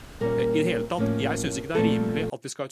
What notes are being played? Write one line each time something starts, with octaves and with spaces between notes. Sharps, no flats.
A#2 G3 A#3 C#4 A#4
A2 F3 A#3 C#4
A#2 F3 A3 C4 A4